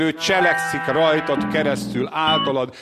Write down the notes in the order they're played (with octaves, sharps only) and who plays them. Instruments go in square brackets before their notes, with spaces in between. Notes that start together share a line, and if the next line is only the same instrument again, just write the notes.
[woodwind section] E3
[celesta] G5 G6 A#6
[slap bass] B1 G#3 D4
[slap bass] A1 [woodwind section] C#5 [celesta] F#7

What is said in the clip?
ő cselekszik rajtad keresztül, általad